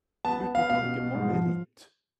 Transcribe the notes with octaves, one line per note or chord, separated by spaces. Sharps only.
B3 A5
B3
B3 F5
B2 F5
B2
B2
G#2
F3
F3